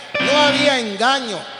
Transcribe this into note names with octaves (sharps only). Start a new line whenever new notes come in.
C4 D5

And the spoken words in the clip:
no había engaño,